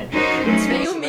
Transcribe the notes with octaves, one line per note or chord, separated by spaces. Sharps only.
C#4 D#4 F#4 A#4 C5
F#3 A3 C#4 D#4